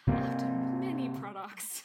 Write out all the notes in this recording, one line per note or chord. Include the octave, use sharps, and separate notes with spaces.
C3 A#3 C4